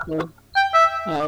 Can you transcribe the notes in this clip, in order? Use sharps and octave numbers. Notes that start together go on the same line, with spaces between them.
G5
E5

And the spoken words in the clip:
I